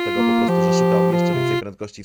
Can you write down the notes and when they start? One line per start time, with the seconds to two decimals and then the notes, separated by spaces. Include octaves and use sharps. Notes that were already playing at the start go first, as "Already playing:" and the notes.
Already playing: F4
0.16 A#3
0.48 F3 G4
1.12 F3 F4
1.34 C3